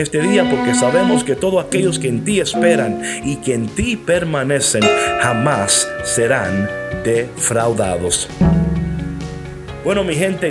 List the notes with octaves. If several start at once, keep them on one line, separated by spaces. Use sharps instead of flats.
B3 F#5 B5
D#3 C4
A3 F4 B4 F5
F4 G#4 D5 E5 F5 E6 D#7 F7
C#2 E3 F#3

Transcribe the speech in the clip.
este día porque sabemos que todos aquellos que en ti esperan y que en ti permanecen jamás serán defraudados. Bueno, mi gente,